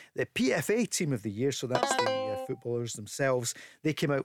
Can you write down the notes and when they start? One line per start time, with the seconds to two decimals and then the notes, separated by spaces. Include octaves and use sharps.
1.75 B3
1.83 C#4
1.91 C4
1.99 B4
2.06 C4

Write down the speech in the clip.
The PFA team of the year, so that's the uh, footballers themselves, they came out